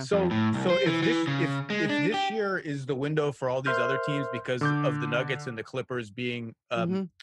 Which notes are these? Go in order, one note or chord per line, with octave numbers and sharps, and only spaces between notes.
F2
A2
C2
C5
E3
E3
C#3
G#3
D4
G4
A#4 C5 E5 C6 F6 G6
D3 D6 G6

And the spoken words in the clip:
So so if this if if this year is the window for all these other teams because of the Nuggets and the Clippers being um, Mhm.